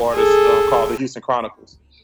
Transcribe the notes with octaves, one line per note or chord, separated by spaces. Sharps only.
G#4 A4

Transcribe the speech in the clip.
artist uh, called the Houston Chronicles.